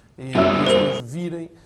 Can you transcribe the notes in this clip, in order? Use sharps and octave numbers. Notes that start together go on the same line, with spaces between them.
F#2 G3 A#3 B3 E4 E6
D#6
A#4 C5